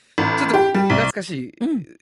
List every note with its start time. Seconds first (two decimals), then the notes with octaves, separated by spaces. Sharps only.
0.18 A1
0.54 G4
0.74 G3
0.90 C2